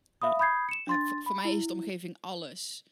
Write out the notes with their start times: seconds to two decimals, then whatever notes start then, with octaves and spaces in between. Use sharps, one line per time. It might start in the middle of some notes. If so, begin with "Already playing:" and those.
0.22 E5 F5 B5 D#6
0.39 B5 D#6 G6 G#6 C7
0.69 C#7 E7
0.87 D4 C6 A6
1.26 B5
1.45 E4